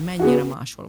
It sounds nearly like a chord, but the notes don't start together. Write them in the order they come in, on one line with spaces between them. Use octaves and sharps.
F#4 G#4 B3